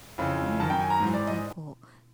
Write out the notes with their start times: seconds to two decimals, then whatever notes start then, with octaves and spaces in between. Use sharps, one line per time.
0.18 F2 C#3 E3
0.60 F#2 D#3 A5
0.70 G5
0.79 G#5
0.90 A#5
1.00 G#2 E3
1.13 D5
1.27 D#5